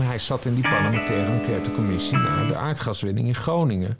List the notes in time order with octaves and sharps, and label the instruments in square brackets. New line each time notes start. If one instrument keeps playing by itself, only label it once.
[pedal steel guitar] D3 D#3 A#4 D5 G#5
G#3 B3 D4 E5
D3 E4 E6